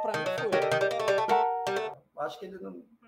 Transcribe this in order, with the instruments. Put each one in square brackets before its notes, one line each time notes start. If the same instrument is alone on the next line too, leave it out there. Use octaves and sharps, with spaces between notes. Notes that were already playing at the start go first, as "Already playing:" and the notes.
Already playing: [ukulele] D#5 A5
[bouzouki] D#3
F#3
D#3
[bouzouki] F#3 [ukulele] G4 A#4 D#5 G5
[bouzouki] D3
D#3
G3
A#3
A3
G3
A3
[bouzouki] A3 [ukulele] A#4 F#5 A#5
[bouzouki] G3
A3